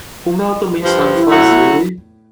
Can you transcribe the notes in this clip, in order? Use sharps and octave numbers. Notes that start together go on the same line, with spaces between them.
G2 F3
E4
F#3 A3 F#4